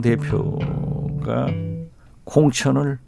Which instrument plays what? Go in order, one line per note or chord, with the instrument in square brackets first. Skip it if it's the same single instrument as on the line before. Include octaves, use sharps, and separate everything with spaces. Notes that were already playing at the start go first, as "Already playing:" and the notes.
[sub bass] D3
[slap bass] G#1
F#1 B1 F3
[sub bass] G2 [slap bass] E3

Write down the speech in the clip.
대표가 공천을